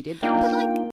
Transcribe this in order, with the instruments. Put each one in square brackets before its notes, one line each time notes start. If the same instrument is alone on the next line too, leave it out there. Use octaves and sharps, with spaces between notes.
[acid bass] A#3 [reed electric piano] D4 D#4 F4 [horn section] G5